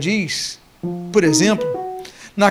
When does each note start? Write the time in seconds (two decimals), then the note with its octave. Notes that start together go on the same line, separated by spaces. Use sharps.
0.83 F3
1.25 D#4
1.43 A#3
1.58 B4
1.74 F#4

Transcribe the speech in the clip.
diz, por exemplo, na